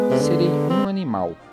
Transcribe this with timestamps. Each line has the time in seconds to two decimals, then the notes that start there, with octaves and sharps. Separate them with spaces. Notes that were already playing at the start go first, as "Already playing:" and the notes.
Already playing: G#3 B3
0.10 C3
0.22 D3
0.69 C4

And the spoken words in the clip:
Serei um animal.